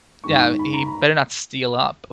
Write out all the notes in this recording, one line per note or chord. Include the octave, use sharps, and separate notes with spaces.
G#1 G#2 D#3 G#3 C#6
B5
A#5
B5